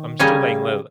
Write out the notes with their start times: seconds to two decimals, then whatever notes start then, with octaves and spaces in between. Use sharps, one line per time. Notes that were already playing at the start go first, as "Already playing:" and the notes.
Already playing: D#3
0.19 C#3 G3 A#3 C#4 G#5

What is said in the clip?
I'm still laying low.